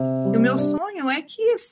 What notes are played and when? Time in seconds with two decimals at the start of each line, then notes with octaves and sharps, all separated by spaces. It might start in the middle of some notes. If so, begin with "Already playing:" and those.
Already playing: C3
0.25 G3
0.58 D4